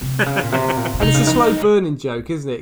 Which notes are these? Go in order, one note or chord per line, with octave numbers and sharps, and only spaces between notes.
C3
C#3
A#2
C3
A#2
A#2
C3 D#4
C#3
D#3
F3
D#3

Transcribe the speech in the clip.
And it's a slow burning joke, isn't it?